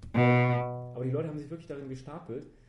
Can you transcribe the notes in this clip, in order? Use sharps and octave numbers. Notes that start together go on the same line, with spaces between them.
B2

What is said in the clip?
ähm, aber die Leute haben sich wirklich darin gestapelt.